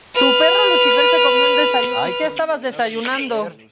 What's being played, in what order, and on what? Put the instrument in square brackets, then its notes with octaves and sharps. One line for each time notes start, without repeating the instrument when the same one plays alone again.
[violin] B4 F6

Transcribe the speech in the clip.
Tu perro Lucifer se comió el desayuno. Ay, ¿Y qué estabas desayunando?